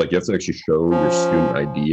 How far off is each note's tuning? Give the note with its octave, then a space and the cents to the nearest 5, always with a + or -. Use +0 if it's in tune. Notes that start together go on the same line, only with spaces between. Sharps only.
F3 +0 C#4 +10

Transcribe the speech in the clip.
like you have to actually show your student ID